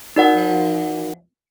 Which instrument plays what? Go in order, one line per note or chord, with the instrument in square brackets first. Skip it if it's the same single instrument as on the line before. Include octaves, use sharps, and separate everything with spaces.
[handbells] D#4 F#4 A#4 D5 F#5